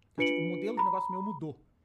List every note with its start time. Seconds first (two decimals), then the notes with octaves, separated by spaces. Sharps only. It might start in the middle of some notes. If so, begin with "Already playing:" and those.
0.18 D4 F4 B4 C#7 D7 F#7
0.77 A#5 B5